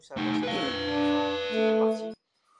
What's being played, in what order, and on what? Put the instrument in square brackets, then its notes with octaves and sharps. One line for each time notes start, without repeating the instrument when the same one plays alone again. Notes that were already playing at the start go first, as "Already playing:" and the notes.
[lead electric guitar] A3 D#4
B4 F5
[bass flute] D4
A3